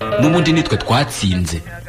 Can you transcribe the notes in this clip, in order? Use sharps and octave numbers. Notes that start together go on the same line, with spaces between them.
A2
G#3
F3
F3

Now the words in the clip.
n'ubundi nitwe twatsinze.